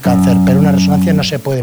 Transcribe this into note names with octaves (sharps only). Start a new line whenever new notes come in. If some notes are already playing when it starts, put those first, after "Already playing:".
F#2